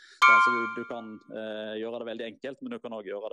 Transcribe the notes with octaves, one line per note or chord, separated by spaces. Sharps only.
C6 D6 F6 C#7 D7